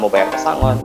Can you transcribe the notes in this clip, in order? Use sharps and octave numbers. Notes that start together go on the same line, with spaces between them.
A3 D#4
C3 D#3
A2